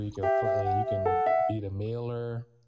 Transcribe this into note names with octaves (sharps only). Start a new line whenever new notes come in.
G4 E5
E5
F#5
E5
A4 F#5
E5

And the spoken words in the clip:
You can play, and you can be the mailer.